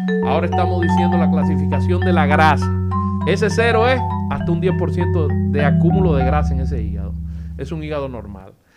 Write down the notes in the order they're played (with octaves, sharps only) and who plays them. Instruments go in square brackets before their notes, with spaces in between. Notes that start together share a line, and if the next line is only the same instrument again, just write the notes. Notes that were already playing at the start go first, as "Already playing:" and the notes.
Already playing: [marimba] F#3
A4
F#2
F#2 F#5
F#3
A5
G5
F#3
F#2
F#2
F#3
F#2 F#6
F#2 E6
G3 C6
E3 B5
F#2
E5
F#5
F#2 G5
A5
G3 B5
E3
F#2
F#2
G3
E3
D2
D2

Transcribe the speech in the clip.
Ahora estamos diciendo la clasificación de la grasa. S0 es hasta un 10% de acúmulo de grasa en ese hígado. Es un hígado normal.